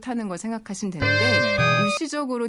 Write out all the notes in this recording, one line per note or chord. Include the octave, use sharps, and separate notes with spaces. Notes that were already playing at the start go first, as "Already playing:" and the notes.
G#2 C5 D5
B2 E3 G#4 G5 D#6